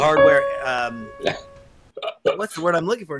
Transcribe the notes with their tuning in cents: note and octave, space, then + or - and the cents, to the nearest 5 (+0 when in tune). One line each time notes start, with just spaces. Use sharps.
C#5 +5